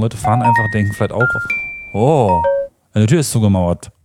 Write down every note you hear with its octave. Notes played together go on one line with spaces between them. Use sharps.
F#5
A#5
A#6
F6
D7
A#5
C#5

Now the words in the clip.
Leute fahren einfach, denken vielleicht auch, oh, eine Tür ist zugemauert.